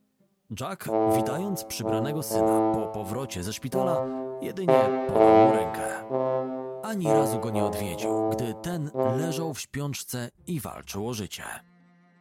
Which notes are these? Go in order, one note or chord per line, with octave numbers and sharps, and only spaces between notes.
A2
A2
A2
C3
C3
A2
C3
A2
G#2
A2
C3